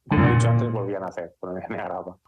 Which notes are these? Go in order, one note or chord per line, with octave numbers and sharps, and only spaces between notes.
D3
E2
A#2